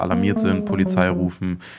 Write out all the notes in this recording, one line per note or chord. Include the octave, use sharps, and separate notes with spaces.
A#3
A3
G#3
G3
F#3
F3